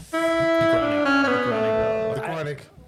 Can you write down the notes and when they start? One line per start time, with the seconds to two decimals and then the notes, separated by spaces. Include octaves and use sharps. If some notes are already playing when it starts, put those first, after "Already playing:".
0.13 E4
0.82 D4
1.05 C#4
1.24 C#4
1.28 B3
1.51 A3